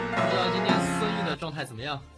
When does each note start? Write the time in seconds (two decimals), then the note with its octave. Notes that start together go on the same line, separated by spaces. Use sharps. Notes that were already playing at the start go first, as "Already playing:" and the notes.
Already playing: B1 A#2 F#3 A4 A#4
0.13 F5
0.17 B1 A#2 F#3 E5
0.30 B4
0.43 A#4
0.56 G#4
0.69 F2 C#3 F3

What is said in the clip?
不知道今天。孙玉的状态怎么样？